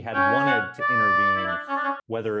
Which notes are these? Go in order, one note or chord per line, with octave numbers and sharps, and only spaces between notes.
C#4 G5
F#5
D5
E4
D4
C#4
D4
C#4